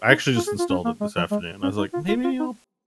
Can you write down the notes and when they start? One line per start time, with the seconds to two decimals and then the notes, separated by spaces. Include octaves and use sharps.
0.09 D#4
0.36 F4
0.47 G#4
0.59 F4
0.70 C#4
0.85 A#3
1.01 G#3
1.17 F3
1.31 G#3
1.63 C#4
1.78 D#4
1.93 F4
2.08 F4
2.24 F4
2.40 D#4